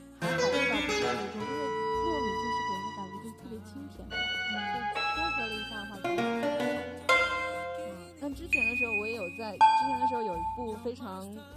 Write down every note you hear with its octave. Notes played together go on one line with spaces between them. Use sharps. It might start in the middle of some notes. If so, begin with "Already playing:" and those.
E3
B4
C#4
D4
G#4
A#2
D3 B5
F#5 F#6
G#4
G#5 E6
G6
F4
A#3
D4
B3
C5 F5
D#7
A5